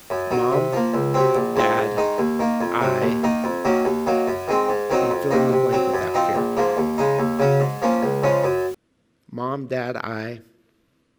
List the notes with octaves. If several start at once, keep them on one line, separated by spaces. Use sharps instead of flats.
F#2
D#3 F#3
C3
F3 A#3
C#2
C3 F#3 C4
A#1
G#2 F3 C4 D#4
G#2
D#3 G#3 D#4
D#2
D#3 A#3
F2
C3 F#3
D#2
D#3 A#3 D#4
F2
D#3 F#3 A#3 C#4
D#2
D#3 F#3 A#3
F#2
D#3 G#3 C4
G#2
D#3 F#3 C4 D#4
F2
C3 D#3 A#3 D#4
C3
F#3 C4
F#2
F3 C4 D#4
A#1
G#2 F3 A#3
D#2
C#3 G#3 D#4
D#2
C#3 F#3 C#4
G#2
F3 A#3 C#4
C#2
C#3 F3 G#3 C#4
F#2